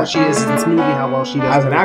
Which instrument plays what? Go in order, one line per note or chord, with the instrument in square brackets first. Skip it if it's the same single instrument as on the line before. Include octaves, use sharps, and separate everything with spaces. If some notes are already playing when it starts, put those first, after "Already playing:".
[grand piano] E3 [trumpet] C#4
[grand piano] G#3
A3
[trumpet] D4
[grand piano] A3
[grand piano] B3 [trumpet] C#4
[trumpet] D4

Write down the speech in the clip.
what she is in this movie, how well she does As an the movie.